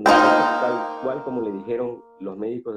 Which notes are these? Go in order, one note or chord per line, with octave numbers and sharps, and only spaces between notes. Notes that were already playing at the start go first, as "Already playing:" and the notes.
A#3 D#4 C5 G5